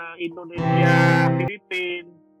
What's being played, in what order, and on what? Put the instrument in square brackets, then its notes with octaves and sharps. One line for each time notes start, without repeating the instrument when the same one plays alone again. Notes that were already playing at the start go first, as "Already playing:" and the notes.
[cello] C3 [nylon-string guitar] E3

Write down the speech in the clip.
Indonesia, Philippines,